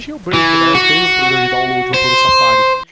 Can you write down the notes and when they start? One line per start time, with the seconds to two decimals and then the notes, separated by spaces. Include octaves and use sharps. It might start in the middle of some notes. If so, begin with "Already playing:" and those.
0.33 E3
0.75 F#4
1.94 C5